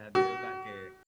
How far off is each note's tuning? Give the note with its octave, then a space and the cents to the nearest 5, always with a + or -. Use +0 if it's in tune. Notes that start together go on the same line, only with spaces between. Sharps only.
F#4 +40